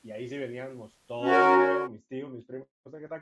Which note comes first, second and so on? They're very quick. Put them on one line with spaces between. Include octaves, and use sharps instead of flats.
C#4 F#4 A#4